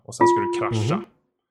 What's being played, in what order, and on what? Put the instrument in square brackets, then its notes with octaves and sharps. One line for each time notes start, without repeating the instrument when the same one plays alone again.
[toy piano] F4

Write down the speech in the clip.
Och sen ska du krascha. Mhm.